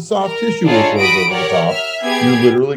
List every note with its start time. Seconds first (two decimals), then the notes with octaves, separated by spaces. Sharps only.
0.24 A#4
0.66 D4 D#4 F4 G#4 A4 C#5
0.99 F#4 B5 D#6 A#6 D7
1.30 G4 A#4 C#5 D5 F#5
1.67 E5 F6
2.04 B3 G4 G#4 G#6